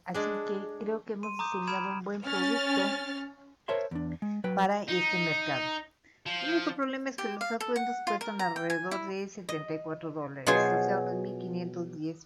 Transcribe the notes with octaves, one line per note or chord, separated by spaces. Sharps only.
G#3 D4
C6 D#7
A#5 D6 D#6 G6
B5 F6 G#6 D7 E7
C#4 F6 A6
A#4 C5 C#5 E5 A5 C6
E2 D4
G#3
F#3 B4 G5
D#4
F3
G4
F5
A4
F#5
F4
A#4
A#5
G5
G#5
E4
D#5
B2 F#3 F4 G#4 C5 G#5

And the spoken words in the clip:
así que creo que hemos diseñado un buen producto para este mercado. El único problema es que los atuendos cuestan alrededor de 74 dólares, o sea, unos 1510